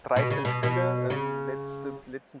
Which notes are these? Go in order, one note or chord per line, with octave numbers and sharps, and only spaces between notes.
B2
C#3
B2
B2
C#3